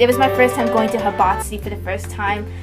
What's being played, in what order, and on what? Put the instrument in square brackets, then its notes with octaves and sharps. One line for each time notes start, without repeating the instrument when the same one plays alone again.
[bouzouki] G3
[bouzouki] F#3 A3 [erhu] G4
[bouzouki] G3
A3
G3 B3
A3 C4
G3 B3
F#3 A3
[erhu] A4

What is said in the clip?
It was my first time going to hibachi for the first time,